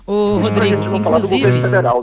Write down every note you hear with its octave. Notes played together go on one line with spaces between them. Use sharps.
G#2
B2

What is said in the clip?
Ô, Rodrigo, gente não inclusive, falar do governo federal,